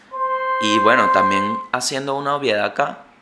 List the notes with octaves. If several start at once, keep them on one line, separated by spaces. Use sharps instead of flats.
C5 C6